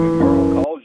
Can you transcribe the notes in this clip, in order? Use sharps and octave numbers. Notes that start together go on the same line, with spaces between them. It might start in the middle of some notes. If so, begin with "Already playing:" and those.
Already playing: E3
F#2